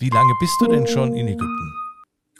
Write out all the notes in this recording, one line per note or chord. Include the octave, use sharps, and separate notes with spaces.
C6
A#3
D#6